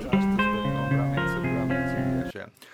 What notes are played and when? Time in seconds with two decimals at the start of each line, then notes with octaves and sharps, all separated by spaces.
0.13 G3
0.39 G#3 C5
0.64 C#3
0.91 C#3
1.17 F3 A#4
1.43 C3 G#4
1.70 F3 C#4
1.97 C3